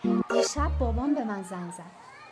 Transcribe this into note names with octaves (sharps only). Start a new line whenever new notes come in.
G3 A#3 F4
G4 A#4 C#5 D5 E5 F6
D2
D#4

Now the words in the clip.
دیشب بابام به من زنگ زد.